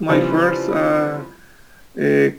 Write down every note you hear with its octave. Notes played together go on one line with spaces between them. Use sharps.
C#3 E3 F3 G3 B3 C4